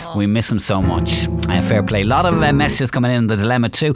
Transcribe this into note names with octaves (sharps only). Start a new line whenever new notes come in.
D#2 A2 E3 F3
G#2 F#3 C4
F#1
D1 C2 A#2 G#3